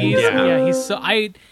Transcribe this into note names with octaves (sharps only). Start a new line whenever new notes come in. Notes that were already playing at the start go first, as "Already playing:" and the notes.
D#4
C5
A#4
C4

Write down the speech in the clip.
these. Yeah. Yeah. he's so. I.